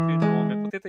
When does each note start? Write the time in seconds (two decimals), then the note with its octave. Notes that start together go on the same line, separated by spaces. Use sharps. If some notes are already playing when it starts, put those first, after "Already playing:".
Already playing: E3
0.22 G#3